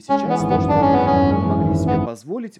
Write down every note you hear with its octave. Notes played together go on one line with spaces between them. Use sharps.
G#3 C#4
E3 B3
G#1
B3
F#2
G#3 D4
E3 C#4
G#1 B3
C#4
F#2
G#3
E3
G#1
F#2
G#3 B3